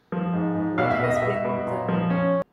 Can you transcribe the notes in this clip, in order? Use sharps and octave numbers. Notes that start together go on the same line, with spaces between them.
F3
G#2
G#2
B2 F5
E5
B2 D#5
E5
B2
B2
A#2
F3
C#4